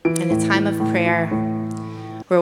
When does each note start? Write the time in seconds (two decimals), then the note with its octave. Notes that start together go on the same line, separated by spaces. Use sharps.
0.05 E3 D7
0.30 A2
0.55 E3
0.80 A2
1.06 E3
1.31 A2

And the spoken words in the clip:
in a time of prayer where